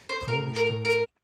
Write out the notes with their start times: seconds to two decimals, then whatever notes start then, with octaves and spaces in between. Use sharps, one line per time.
0.09 C5
0.28 A2 A#4
0.56 A#4
0.85 A#4